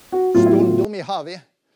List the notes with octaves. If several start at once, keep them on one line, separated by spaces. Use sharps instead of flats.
F#4
A2 F#3 B3 F4
E4
F4